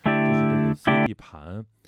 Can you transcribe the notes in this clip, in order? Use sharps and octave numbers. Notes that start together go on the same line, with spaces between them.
D3 A3 E4 G4 D5
D3 A3 E4 G4 D5